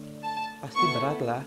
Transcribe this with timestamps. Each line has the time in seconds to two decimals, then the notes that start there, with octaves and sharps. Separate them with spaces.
0.24 A5
0.75 B3 E4 A4 C#6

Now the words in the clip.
Pasti berat lah